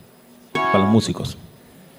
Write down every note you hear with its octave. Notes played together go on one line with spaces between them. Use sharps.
C#4 E4 F#4 C#5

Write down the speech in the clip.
para los músicos.